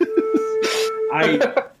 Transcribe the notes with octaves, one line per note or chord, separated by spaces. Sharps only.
A4
B4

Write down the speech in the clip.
I